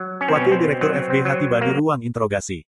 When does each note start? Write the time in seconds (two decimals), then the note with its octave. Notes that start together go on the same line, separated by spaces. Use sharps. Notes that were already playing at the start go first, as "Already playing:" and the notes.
Already playing: F#3
0.21 C#4
0.28 C4
0.36 B2 C#4
0.52 C4
0.81 F#3 C4
1.10 C4
1.25 F#3
1.61 A#3